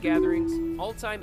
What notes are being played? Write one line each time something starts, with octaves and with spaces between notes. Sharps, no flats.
D#4
F#4
E4